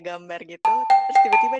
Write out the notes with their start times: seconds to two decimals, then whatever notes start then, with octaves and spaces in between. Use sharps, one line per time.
0.65 A5
0.90 G5
1.15 G5
1.33 A5